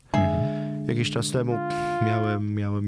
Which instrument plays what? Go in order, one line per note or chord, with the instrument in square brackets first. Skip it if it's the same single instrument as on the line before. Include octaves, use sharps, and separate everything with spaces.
[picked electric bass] D3 G#3 [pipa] G#4 E5
[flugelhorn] F4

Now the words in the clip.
Mhm. Jakiś czas temu miałem, miałem,